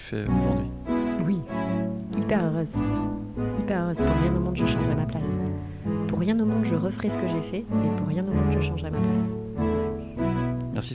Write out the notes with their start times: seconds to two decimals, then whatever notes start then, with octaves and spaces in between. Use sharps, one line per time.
0.25 B1 B2 F#3 C#4
0.87 B2 G#3 B3 E4
1.49 A2 F#3 C#4 E4
2.11 G#1 G#2 E3 A3
2.73 A1 G#2 E3 B3 D4
3.36 A1 G#2 G#3 B3
3.97 C#2 C#3 G#3 B3 E4
4.59 B1 A2 G#3 B3 E4
5.21 F#2 D3 F#3
5.83 G#2 E3 G#3
6.44 A2 G#3 B3
7.07 G#2 G#3 B3 E4
7.69 G#2 F#3 A3 D4
8.31 E2 D3 G#3
8.93 A2 F#3 A3
9.55 E2 D3 A3 E4
10.17 B1 B2 F#3 B3 E4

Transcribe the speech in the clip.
fais aujourd'hui? Oui, hyper heureuse. Hyper heureuse. Pour rien au monde, je changerai ma place. Pour rien au monde, je referai ce que j'ai fait, mais pour rien au monde, je changerai ma place. Merci